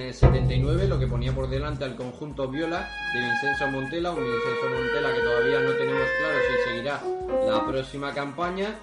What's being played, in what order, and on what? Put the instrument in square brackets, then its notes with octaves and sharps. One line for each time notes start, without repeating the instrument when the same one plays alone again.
[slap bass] F1 B1 B2 F3
[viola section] G#5
[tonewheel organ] A#4 [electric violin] C#6
[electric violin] F#6 G6
C5 A6
[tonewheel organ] B4
[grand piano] F#4
C4
D#4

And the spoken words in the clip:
el 79, lo que ponía por delante al conjunto Viola de Vincenzo Montela. Un Vincenzo Montela que todavía no tenemos claro si seguirá la próxima campaña.